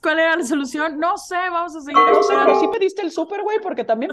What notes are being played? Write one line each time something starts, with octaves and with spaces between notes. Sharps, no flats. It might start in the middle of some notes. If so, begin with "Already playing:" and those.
A#4 F#5 C#6 E6
G4 G#4 A#4 F5
E5 D6
G4 A4 E5 G5 G#5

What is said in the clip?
¿Cuál era la solución? No sé, vamos a seguir No sé, pero sí pediste el súper, güey, porque también